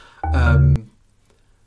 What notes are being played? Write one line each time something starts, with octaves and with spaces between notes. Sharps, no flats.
D#2
C#3